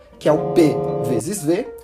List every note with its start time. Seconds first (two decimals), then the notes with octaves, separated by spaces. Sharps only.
0.19 E2 D3 F3